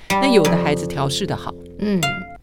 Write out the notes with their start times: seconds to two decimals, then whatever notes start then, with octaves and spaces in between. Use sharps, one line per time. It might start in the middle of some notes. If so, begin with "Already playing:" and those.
0.10 G3
0.45 F2
2.03 F5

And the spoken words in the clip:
那有的孩子调试的好，嗯。